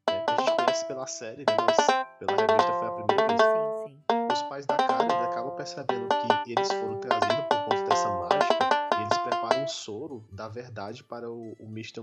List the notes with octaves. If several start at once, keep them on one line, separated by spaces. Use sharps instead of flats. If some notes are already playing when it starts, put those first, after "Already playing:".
E4
D4
C4
E4
F4
E4
E4
F4
E4
D4
C4
G3
A3
A3
F3
G3
A3
A#3
A3
A#3
D4
D4
C4
C4
A#3
F3
G3
D4
D4
G3
G3
F4
F4
E4
D4
G3
F3
G3
F4
E4
C4
D4
F4
F4
F4
E4